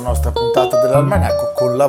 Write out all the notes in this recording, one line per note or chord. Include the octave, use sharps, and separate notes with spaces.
D2
A#4
F#4
D#5
C#3
F2
D5
D5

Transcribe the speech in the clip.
nostra puntata dell'Almanacco con la